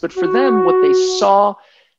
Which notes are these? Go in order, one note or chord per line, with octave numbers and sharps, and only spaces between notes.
F#4